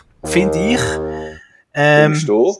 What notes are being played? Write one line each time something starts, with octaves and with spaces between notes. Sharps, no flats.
D#2